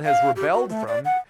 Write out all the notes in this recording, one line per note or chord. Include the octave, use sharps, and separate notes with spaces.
F5
G4
F#4
A3
D5
F#5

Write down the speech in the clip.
has rebelled from,